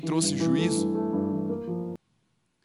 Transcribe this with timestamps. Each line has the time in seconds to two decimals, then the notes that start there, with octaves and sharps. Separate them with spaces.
0.03 E3
0.22 G2
0.40 E3
0.58 A3
0.76 G2
0.95 A3
1.13 G2
1.31 E3
1.49 A#3
1.67 F3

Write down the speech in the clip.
trouxe juízo?